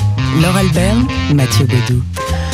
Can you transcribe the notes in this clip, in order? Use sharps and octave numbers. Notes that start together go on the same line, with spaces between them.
C3
D3
C3
A#2
C3
A#2
A2